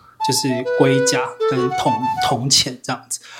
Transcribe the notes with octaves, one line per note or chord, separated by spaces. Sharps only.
A5
A5
E5
B4
A4
F#4
F#5
A5
A5
F#5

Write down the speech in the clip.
就是龟甲跟铜铜钱这样子，